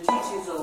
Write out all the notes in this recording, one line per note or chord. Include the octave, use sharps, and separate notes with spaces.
B5